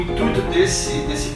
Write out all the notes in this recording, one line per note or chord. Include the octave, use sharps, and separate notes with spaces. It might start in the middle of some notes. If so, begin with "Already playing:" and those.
B3 F4 G#4
D#4 G4
F3
G4 B4
F3 F4 G#4
F3
G#3 F4 G#4
D4